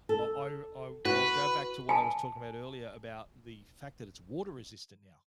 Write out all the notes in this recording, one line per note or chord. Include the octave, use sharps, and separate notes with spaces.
A4
F#4 B4
G#5 A5